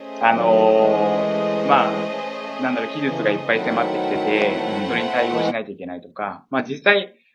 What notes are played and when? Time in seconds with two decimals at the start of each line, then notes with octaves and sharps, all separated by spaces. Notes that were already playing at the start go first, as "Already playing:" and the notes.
Already playing: A3 C#4 G#4 C5 D#5
0.26 G#3
0.32 D#3 F#3
0.77 E3 G#3
3.04 C#3 E3
3.49 D#3 F#3 A3 C4 E4 C5 F#5
5.31 E3 G#3